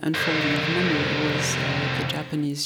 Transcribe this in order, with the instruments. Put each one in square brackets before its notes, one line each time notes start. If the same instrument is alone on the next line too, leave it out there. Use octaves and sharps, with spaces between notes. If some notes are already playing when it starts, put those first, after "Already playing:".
[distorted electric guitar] C2 F2